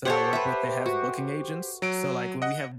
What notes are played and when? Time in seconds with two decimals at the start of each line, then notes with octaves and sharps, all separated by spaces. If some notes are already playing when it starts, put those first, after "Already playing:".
0.05 G4 A4 C5 C#5 F#5
0.33 B4 E5
0.86 F#4
1.82 F#3 D7
2.42 D#5 F#5